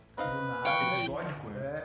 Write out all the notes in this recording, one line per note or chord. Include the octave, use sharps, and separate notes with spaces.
C4 D#4 B4 F5
C#5 F5 G5 C#6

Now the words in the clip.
do nada. Episódico, e, né?